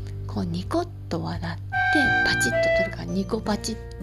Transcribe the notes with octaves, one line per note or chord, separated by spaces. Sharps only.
F#5 G5
E5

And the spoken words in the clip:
こうニコッと笑ってパチッと撮るからニコパチっ